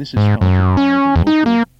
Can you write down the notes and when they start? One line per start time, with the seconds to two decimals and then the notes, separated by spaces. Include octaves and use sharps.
0.17 G#2
0.41 F#2
0.77 C#4
1.16 E2
1.27 D#4
1.46 A#3